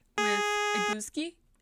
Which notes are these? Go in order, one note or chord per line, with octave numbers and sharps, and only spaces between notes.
G#4